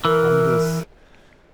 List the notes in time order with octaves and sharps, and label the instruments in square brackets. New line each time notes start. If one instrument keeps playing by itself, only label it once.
[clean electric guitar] E3 [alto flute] A#4